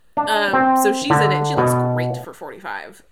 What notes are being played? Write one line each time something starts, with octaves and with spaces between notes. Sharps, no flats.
D4
C4
D3
B2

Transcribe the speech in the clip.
um, so she's in it, and she looks great for 45.